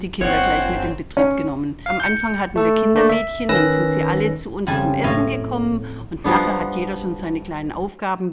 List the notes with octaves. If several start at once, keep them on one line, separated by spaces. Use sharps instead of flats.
G1 C4 C#5 F#5
C#4
F5
G6 C#7
A3 A4
D3 A3 D5
E5
D#3 C#4 B4 E6 A#6
F2 C#3 G3 G#5 A5
A2 C#5 D#5 F5 G#5 C6
F3 G3 B3 D4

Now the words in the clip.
die Kinder gleich mit im Betrieb genommen. Am Anfang hatten wir Kindermädchen, dann sind sie alle zu uns zum Essen gekommen und nachher hat jeder schon seine kleinen Aufgaben